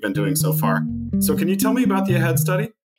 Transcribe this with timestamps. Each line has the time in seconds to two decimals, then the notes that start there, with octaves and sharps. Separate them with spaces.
0.15 D#3
0.40 D#3
0.63 A#3
0.89 F1
1.13 G3
1.37 G3
1.62 C4
1.85 G3
2.09 C3
2.35 D#3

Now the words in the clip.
been doing so far. So, can you tell me about the AHEAD study?